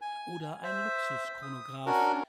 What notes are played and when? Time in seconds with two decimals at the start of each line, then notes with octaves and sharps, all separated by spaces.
0.01 G#5
0.63 C5 E5
1.42 D#6
1.86 C#4 D4 F#4 A#4